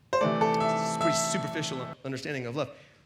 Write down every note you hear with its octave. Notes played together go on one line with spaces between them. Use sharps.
C5
C3 E3 A3 D5
A4
E5
E5